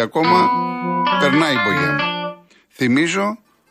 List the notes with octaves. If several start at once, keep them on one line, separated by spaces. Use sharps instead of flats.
A2 B3
F3
F3
D4
F#3 C#4
D4
F4
D3
C#4
F3 D4